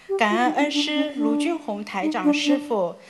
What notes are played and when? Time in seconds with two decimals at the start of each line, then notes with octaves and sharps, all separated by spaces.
0.09 G4
0.30 F4
0.44 D#4
0.59 C#4
0.73 D4
0.95 C#4
1.17 D4
2.02 D#4
2.23 D4
2.45 D4